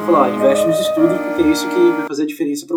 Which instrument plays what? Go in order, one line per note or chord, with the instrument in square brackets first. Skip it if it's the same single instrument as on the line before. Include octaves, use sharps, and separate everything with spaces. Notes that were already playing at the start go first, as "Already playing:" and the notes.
Already playing: [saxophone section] G#2 F3 G#3
[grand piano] D5
D#5
D5
D#5
D#5
D#5
[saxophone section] D#3 A#3 D4 [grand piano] D5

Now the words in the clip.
e falar, ó, investe nos estudos porque é isso que vai fazer a diferença para